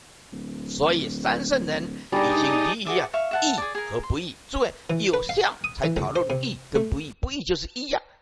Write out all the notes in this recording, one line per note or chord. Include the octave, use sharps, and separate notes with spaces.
D1
D1
G2 G3 D#4 G#4 A#4 D5 D#5 A5
F#4 G#4 D5 E5
E5 F5 C#6
E5 F#5 A5
G#4 D5
G#4 A#4
C6
E3
B4
F5
D#6
E3
C#2
C5
C3
A3